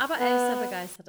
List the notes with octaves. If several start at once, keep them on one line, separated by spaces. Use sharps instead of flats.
B3